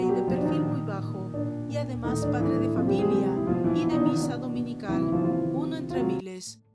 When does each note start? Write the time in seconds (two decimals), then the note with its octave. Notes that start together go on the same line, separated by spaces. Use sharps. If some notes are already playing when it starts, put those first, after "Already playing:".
Already playing: B2 F#3 F#4
0.09 G3 G4
0.27 B2 F3 F4
0.37 D4
0.45 D#3 D#4
0.62 A#2
0.98 A#2
1.34 A#2 D4
1.69 A#2
2.04 A2 D#3 D#4
2.22 E3 D4
2.40 A2 E3 E4
2.58 E3
2.75 C3 F3 F4
2.88 G3 G4
2.94 E3
2.99 G#3 G#4
3.11 C3 G3 G4
3.29 E3
3.36 E4
3.47 B2 F3 F4
3.64 E3 E4
3.82 B2 E4
3.90 D#4
3.96 D4
4.04 D#3 D#4
4.18 B2 D4
4.54 B2
4.88 C3 E3 E4
5.01 E3 E4
5.07 D#3
5.12 F3 F4
5.24 C3 F3 F4
5.42 D#3
5.60 C3
5.78 D#3
5.90 F4
5.95 C3 F#3 F#4